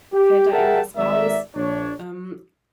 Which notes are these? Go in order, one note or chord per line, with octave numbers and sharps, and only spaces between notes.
G4
G#4 A#4 E5 F#5 G5 A5
G#1 G#2 A#4 D5 E5
A#1 D4 C#5